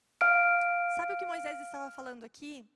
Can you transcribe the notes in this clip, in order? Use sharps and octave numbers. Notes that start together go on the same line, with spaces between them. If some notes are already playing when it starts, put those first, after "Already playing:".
F5 F6 D7